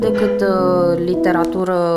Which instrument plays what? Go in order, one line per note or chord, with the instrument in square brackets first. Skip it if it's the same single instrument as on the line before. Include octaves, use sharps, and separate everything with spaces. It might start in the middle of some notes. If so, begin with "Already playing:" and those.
[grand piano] G#3 [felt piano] B4
[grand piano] B3
G#3
C#3
B3
B3
E4
B3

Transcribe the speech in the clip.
decât uh, literatură